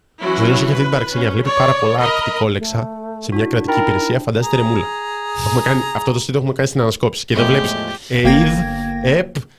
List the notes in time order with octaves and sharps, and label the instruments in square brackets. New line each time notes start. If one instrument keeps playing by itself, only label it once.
[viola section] E3 F#3 C#4 E4 F#4
B4
C#4
C#5 D5
A#4 D#5 B5
[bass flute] A3
[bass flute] D4 [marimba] E4 [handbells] F#4
[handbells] D#4 E4 B5 [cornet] A#4 [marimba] G5
[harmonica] G#4 A#5
[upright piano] E2 A2 [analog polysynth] F3 G#3 A3 [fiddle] G4
[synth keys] G1 A#3 G5 G#6 A#6